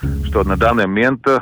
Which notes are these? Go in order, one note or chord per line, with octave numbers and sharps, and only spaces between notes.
F1 C#2 C#3